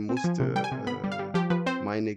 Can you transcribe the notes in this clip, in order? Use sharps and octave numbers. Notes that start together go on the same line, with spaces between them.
C4
G#5
F3
C3
G3 G5
G#5
C3
B3 B5
G3
F5
G3
F3 G4
F3 B4
C4 C5